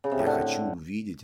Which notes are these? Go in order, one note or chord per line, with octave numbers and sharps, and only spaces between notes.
C#3
C3
A2
D3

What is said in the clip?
Я хочу увидеть